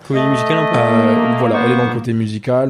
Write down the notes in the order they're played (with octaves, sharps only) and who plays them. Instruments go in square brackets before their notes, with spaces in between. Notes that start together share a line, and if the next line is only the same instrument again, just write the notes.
[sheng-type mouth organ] A3 D#5
[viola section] A#3
[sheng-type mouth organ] B3 C5 C#6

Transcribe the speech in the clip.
Comédie musicale un peu? Euh, voilà, elle est dans le Mm. côté musical.